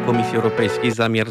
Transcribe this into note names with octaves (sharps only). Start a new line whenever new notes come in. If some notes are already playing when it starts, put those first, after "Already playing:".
Already playing: B2 F#3 A3
F#5
A4
B4
A4